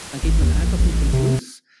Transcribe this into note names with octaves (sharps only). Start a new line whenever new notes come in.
G#1
D#2
A#1
A1
C3